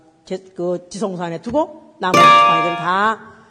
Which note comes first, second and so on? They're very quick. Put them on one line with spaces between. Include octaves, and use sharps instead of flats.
D5 F5 A#5 G#5